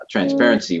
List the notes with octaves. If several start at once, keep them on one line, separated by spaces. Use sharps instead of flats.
D#3 A3 C#4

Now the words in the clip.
transparency,